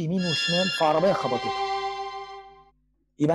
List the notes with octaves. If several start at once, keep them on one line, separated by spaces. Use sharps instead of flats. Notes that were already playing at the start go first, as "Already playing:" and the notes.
F6 G#6 A6
G4 C6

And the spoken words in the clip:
يمين وشمال فعربية خبطته. يبقى